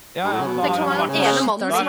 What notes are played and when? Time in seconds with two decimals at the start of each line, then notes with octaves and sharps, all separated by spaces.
0.24 G2
0.32 A2
0.40 C#3
0.47 B2
0.62 G2
0.78 G2
0.93 G2
1.09 C#3
1.24 C#3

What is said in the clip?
Ja, ja, men da Tenk har sånn, han er vært den ene mannen som er